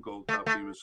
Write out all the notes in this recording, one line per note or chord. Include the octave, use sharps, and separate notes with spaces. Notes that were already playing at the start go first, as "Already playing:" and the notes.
A3
A3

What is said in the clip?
Gold Cup, he was